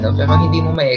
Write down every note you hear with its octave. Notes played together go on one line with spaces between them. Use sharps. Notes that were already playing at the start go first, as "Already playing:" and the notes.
Already playing: G1
G1 A5 C#6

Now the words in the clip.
no? pero hindi mo may